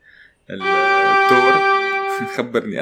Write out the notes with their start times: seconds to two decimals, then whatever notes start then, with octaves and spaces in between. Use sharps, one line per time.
0.62 G4 D6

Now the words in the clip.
ال التور. خبرني